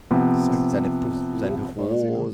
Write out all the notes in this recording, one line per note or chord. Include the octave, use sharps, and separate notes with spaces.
C3 F3 B3